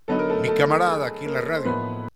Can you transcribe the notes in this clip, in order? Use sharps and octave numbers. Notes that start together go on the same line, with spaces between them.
D3 F#3 B3 D#4 A4
A#4
A3 A4
A3 A4
G#4
A#3 A#4
C5
A2 F3 A#3 B3 D#4 B4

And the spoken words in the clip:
mi camarada aquí en la radio.